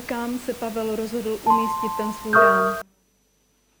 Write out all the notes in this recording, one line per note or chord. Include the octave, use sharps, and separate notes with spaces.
A5 C6
A#4 E5 C#6 D#6 F6 G6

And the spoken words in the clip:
kam se Pavel rozhodl umístit ten svůj rám.